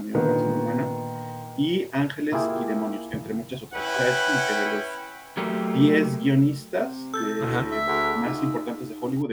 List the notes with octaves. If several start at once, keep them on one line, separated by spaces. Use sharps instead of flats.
A#2 D3 D#3 B3
A#3 E4 F4 G4 G#4
C#4 E4 B4 F#5 G5
F#3 A3 A#3 G4
C3
A4 E6 G6 A6
D2
E5
D2 G#4 A4 F#5
D#4 F4 G#4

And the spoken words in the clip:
mí me parece muy buena. y Ángeles y Demonios, entre muchas otras. O sea, es como que de los 10 guionistas Ajá. de, más importantes de Hollywood